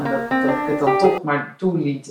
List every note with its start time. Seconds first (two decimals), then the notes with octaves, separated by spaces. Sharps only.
0.05 A#3
0.31 C4
0.48 D4
0.87 G4
1.04 G#4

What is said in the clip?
En dat, dat ik het dan toch maar toeliet.